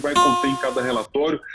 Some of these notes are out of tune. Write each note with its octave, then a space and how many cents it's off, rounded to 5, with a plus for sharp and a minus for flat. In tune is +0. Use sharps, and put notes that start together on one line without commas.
F4 +30